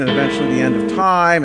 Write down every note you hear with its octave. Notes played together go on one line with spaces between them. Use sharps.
G#3 A#3 E4 A4